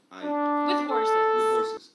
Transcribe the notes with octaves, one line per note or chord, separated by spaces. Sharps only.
D4
A4